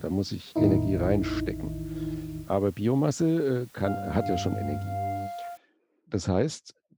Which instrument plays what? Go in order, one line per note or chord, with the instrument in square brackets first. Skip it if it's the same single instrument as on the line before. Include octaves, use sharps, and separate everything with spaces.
[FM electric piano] A1 E2 D#3 D#4 E4
[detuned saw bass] G2 [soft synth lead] F5